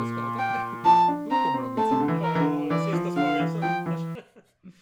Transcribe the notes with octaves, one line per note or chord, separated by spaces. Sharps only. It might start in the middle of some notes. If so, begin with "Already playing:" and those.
Already playing: A#2
G5
F3 A5
D4
C4 A#5
C4
A3 A5
C3
D3
E3
A#4
E3
D3
E3 D5
F3
D3 F5
E3
F3 G5
E3